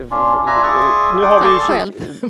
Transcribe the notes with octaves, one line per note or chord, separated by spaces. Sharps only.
C#4 D4 F4
D4 F4 B4 E5 G#5 A#5
F4 G#4 D5 E5 C#6 D#6
D4 F4 G#4 F#5 G5 D6
A4 D5 A5 C6 C#6
G#4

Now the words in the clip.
Eh, nu har tack vi ju själv.